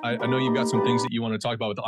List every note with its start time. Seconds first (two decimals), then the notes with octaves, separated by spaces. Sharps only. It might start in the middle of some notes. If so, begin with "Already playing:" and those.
Already playing: D#4
0.10 A3
0.19 G4 B4 D5
0.28 A3
0.46 A#3 D#4
0.65 A3
0.74 G4 B4 D5
0.83 D4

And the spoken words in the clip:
I, I know you've got some things that you want to talk about with the